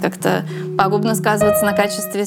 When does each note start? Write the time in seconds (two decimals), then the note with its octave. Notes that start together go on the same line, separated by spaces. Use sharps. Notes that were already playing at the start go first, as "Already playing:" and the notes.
Already playing: F#3
0.20 D#3
0.50 F#4
0.80 D#3
1.10 F#3
1.41 F#3 D#5
1.70 F#3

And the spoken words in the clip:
как-то пагубно сказываться на качестве